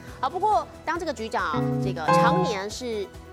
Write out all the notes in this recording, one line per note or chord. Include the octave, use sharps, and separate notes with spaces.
C#3 B3
D#3 F3 C5 G#5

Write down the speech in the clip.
好，不过当这个局长这个常年是